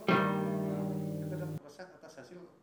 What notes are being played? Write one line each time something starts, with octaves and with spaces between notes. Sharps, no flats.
G2 D#3 G3